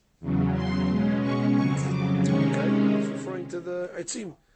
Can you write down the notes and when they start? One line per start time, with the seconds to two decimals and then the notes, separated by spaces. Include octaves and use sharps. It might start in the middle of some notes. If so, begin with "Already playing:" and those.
0.20 E2 C#3 F#3
0.54 C6
0.88 B2 G#3 C#4
1.22 C#6
1.55 F2 C#3 F#3 C#6
1.89 D6
2.23 C3 D#3 G#3 C#4 C#6